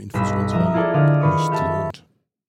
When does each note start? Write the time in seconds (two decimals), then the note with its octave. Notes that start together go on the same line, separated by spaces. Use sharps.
0.14 B1 G2 G3 D#5 E6 B6
0.52 F3 E5 A#5 D#6
0.74 E4 F4 G#4 A4 D5
0.93 D3 D5 D#5 F5
1.20 D#3 B4 C#6 D#6
1.52 G4 E5 A5